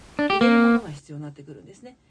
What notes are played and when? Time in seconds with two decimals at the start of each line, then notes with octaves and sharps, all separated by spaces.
0.19 D4
0.30 G4
0.41 A#3